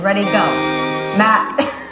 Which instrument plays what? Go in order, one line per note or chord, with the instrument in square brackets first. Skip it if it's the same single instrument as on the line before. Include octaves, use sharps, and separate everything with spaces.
[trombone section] D#3 G4 [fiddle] C4 D#4 [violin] D6